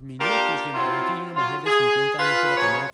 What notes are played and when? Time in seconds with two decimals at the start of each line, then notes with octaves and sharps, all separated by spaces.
0.20 A#3 D4 F4 G4 A4 A#4
0.74 F#3 C4 E4 F4
1.36 F#3 F4
1.66 G#4
2.19 F4 B4
2.57 F#2 C#3 F3 C#5